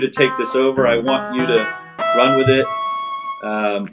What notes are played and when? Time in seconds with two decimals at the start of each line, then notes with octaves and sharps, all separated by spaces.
0.17 C4
0.78 C#2
1.08 G#3
1.39 E3
1.57 F#4
1.99 E5
2.66 C#6